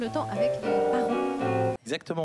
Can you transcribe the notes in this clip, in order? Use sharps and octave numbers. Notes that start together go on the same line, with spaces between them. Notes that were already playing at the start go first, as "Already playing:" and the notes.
A2
C3 D5
F2 G3 D4 A#4 F#5
A#3 B3 C#4 F#4
A2 F3 F#3 C4 G4